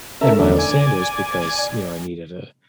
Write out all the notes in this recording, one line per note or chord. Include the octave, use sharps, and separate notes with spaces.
C#4 A4 A#4 E5
E2 D3 A3 D4
D5 G#5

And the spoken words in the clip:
and Miles Sanders because, you know, I needed a